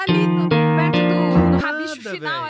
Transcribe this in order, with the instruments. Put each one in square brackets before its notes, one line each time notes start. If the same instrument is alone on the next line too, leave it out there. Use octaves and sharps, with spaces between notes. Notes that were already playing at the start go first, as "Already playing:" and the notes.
[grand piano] D#3 [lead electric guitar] F3
[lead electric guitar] D#3 [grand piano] A#3
[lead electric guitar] F3 [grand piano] D4
[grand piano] F2